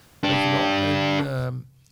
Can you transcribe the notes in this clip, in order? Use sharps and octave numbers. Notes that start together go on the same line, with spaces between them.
D4 G4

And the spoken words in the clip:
Weet je wel. En ehm,